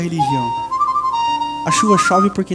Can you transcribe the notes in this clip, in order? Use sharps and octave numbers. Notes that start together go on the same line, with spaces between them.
G#5
A#5
C6
D6
C6
D6
C6
A#5
A#5
C6
D6
C6
D#6
F6
D#6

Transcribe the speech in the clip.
religião. A chuva chove porque